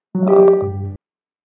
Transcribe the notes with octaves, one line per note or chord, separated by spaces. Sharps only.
F#3
G4
G2